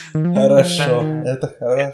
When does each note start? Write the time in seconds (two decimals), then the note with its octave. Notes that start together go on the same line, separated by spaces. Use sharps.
0.15 D#3
0.25 F3
0.35 G#3
0.57 F3
0.79 D#3
1.01 D#3